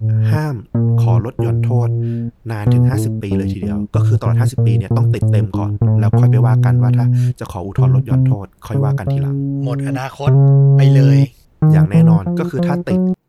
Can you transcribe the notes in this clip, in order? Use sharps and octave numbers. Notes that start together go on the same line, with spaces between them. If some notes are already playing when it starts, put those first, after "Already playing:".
Already playing: A2
A#2
A#2
B2
G#2
A2
G2
G#2
A2
A#2
A#2
A#2
A2
G#2
A#2
A2
A#2
B2
C3
C3
C#3
C#3
C3
C#3
D#3
E3
F3
F3
F#3